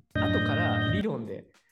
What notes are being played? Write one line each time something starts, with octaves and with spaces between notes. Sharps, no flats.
F#2 A2 D4 D#5 G6 A#6